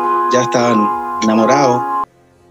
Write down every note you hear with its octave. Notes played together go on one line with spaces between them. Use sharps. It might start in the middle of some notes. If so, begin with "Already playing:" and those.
Already playing: B3 F4 G#4 B4
B3 F4 G#4 B4
C#4 F4 G#4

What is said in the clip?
ya estaban enamorados,